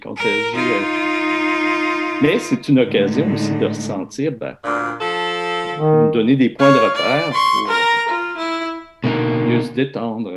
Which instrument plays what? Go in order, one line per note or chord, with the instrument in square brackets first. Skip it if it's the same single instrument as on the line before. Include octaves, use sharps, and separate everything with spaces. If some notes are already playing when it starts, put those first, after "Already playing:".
[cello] A#4
D#4 F4
[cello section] A2 D3 G#3 D#4
[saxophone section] D2 A#2
F3 A4
[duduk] D#3
[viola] C#5 F5
D5
C6 C#6
A#4 A#5
F4
E4
[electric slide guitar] B2 D3 A#3 D#4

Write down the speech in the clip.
contagieux. Mais c'est une occasion aussi de ressentir, ben, euh, de nous donner des points de repère pour mieux se détendre,